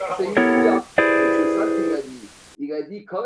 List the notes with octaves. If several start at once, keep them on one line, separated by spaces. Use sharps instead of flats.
B3 E4 G4 A4 A#4 C#5
E4 G4 G#4 B4 C5 D5